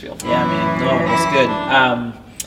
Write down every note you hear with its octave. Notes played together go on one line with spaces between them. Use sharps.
F#2 E3 E4
E4
D4